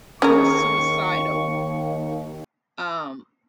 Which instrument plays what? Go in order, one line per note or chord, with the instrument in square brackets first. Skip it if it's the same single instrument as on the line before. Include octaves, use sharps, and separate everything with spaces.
[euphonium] D#2 [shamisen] C#4 G#4 A#4 [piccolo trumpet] C#6